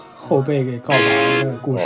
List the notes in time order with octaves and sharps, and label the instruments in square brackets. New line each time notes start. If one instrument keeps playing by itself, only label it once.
[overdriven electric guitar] C#4 F4 [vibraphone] E4 G#4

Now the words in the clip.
后辈给告白的故事。